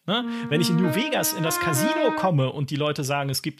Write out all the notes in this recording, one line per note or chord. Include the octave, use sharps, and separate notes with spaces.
A#3
A#3
D#4
D#4
F4
D#4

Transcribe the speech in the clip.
Ne? Wenn ich in New Vegas in das Casino komme und die Leute sagen, es gibt